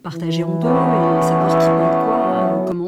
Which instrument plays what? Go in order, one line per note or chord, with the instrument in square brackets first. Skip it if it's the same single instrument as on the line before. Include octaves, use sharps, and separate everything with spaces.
[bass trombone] E3
[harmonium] A3 B3 C#4 [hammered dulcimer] G4 A#4 B4
[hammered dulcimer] E4
[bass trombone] F#3